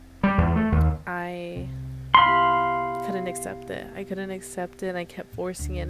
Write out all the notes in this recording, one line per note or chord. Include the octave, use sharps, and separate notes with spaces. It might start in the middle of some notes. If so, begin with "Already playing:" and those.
G3
E2
A3
D#2
F5 B5 C6